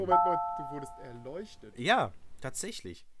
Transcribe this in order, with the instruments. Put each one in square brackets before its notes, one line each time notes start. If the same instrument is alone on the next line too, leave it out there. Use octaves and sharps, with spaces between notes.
[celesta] F5 A5 E6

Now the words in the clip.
Moment, Moment, du wurdest erleuchtet. Ja, tatsächlich.